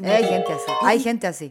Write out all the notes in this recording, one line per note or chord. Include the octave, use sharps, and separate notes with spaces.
A#4 C#5 F#5
G#4 A#4 D5 D#5 F5 G5
C#6
D#5 F#5 A#5 C6 C#6
A5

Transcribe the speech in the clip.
Hay gente así, hay gente así.